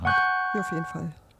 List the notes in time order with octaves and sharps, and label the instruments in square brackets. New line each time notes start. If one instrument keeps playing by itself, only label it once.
[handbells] F#5 G#5 C#6 F#6 G6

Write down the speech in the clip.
hat. Ja, auf jeden Fall.